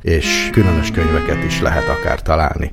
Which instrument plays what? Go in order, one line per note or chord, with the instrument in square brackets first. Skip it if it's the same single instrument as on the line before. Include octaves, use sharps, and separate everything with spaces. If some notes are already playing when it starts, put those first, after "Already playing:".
[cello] G#3 F4
A2 E4
B3 G#4
C3 E3
A#4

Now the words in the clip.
és különös könyveket is lehet akár találni.